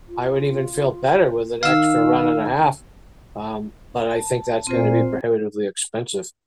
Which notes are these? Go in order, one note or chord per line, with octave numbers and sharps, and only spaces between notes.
F4
D#3 F5 E6
A5
A#2 C4 F4 C5